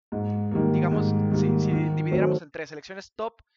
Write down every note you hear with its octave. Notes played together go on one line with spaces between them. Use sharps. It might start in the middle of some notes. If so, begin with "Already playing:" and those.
G#2
D#3 G3 A#3
G#2
D#3 G3 A#3
D#3
F#3 A3 C4